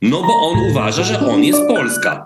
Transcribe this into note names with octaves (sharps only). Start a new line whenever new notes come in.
A#5
A2
F#4
D4
D5
F#6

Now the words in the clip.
No bo on uważa, że on jest Polska.